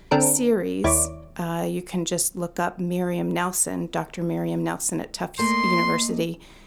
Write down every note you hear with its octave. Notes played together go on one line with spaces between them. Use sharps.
D3 C4 D4 A4 A#4 D7
D#2 E4 C#5 D5 D6
A3 A#3 D#5 C6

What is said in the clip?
series, uh, you can just look up Miriam Nelson, Dr. Miriam Nelson at Tufts University,